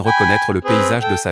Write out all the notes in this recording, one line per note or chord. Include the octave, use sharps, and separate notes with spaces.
G5 G#5 B5
C4 G#4 B4
A4 G5